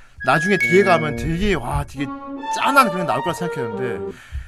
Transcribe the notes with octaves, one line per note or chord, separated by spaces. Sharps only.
G#6
A#2 C#7
C#4
A5
D5
A#5
A#4
G3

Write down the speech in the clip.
나중에 뒤에 가면 되게 와 되게 짠한 그런 게 나올 거라 생각했는데 음.